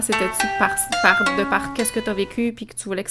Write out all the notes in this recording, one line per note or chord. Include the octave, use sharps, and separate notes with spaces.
A3
G4
F5
C#4
B4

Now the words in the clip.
C'était-tu par, par, de par qu'est-ce que tu as vécu puis que tu voulais que